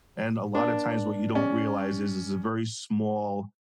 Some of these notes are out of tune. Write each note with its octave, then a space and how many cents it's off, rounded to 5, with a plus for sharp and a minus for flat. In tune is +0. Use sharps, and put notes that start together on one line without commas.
A#3 +35 D4 +0
C#4 +15 G4 +30 D5 +0